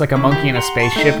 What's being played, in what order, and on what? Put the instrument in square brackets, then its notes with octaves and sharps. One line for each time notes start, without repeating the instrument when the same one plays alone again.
[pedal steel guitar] D#3 E4 [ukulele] C#4
[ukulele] G4
[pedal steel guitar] F#5 A#5 C6
[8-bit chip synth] A5 C#6
[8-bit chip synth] A3 D#4 [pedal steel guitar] G5